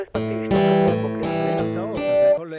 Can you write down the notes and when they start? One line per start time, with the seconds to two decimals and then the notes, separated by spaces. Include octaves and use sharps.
0.15 A2
0.51 E3 G3
0.88 A2
1.23 E3 G3
1.59 A2
1.95 G3 D4